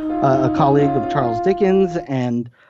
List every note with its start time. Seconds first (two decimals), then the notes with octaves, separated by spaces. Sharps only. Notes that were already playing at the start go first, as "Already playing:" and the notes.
Already playing: D#4
0.09 F4
0.33 D#4
0.56 C#4
0.79 F4
1.03 F4
1.22 F4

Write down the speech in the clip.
uh, a colleague of Charles Dickens, and